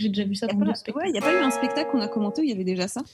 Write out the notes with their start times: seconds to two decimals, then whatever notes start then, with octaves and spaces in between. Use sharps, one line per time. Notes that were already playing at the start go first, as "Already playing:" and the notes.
1.21 A#3 C#4 A4 E5 F5 G#5